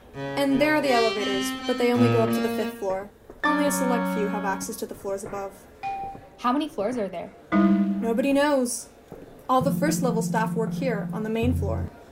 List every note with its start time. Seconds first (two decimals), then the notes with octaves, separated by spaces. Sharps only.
0.15 C#3
0.49 C#3
0.87 G4
1.20 C4
1.62 C4
1.94 A#2
2.31 A#3
3.44 F#3 C#4 D6 A6
5.83 G5
7.52 G3 G#3 D#4 E4
9.61 D#3 F3 A3
11.43 F2 C#3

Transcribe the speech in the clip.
And there are the elevators, but they only go up to the fifth floor. Only a select few have access to the floors above. How many floors are there? Nobody knows. All the first level staff work here, on the main floor.